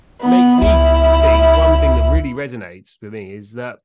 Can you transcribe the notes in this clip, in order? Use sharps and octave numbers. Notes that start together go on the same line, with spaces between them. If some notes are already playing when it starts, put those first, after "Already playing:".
B3
C#2 E4